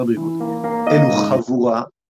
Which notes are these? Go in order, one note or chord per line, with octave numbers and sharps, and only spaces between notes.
E3
A#3
A#3
A#3 D#5
G#2